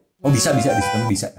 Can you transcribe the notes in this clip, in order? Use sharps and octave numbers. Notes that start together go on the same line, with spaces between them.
F#3
F4
G5
B4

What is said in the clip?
oh bisa bisa di situ mah bisa.